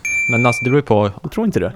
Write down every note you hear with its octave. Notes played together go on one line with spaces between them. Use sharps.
D7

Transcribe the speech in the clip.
Men alltså det beror ju på, Jag tror inte det.